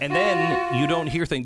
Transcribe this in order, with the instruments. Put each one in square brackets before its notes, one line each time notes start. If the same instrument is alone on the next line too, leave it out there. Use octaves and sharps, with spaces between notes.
[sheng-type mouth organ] F4 [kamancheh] F#4